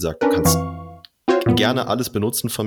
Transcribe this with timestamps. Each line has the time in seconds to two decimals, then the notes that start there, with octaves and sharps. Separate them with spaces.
0.21 C#4 D4 A#4 B4
0.45 F2 E3 F5 C#6
1.28 C4 F4 F#4 C5 C#5
1.46 A#2 B3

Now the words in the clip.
sagt, du kannst gerne alles benutzen von